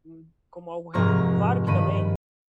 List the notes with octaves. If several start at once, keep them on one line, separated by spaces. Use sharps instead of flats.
F1 G#2 F#4 A#5 C#6 F6
G2 D#3 B5 D#7